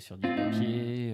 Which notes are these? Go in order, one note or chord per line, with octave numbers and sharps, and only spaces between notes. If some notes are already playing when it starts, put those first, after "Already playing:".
C4 F4
D#4
A2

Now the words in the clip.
sur du papier.